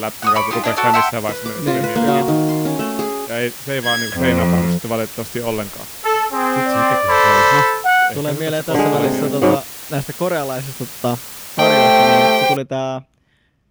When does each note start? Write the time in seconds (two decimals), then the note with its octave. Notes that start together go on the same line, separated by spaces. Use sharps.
0.22 F#5 C#6 D#6
0.36 C#5 B5 D6
0.51 D#4 F4 G4
0.64 D4 E4 D#5
0.77 F#4 A4 D5
0.94 E5 F#5 G5 C6
1.29 B4
1.46 D6
1.67 F4
1.84 B4
1.96 A#3
2.08 F#4
2.28 D#3
2.48 C6
2.65 C#4
2.79 A3
2.99 G#4
3.84 G#6
4.17 F2
6.03 A4
6.32 C4 G#4
6.66 D5
7.08 A4 C5 B5
7.84 F#5
8.74 D3 G#3
9.04 C3
9.42 G#2 F#3 B3
11.59 A3 G4 C5 G5